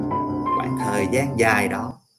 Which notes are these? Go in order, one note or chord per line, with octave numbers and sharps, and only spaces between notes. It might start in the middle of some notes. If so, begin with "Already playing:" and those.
Already playing: D2 C3 G3
D2 B5
D2
C3 C6
C3
B3 A5
F#2
F#2
F#2
B3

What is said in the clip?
một khoảng thời gian dài đó